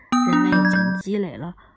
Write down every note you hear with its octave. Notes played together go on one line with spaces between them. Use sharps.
B3 D#6
D4
F#3 G6
G#6
F#3 G6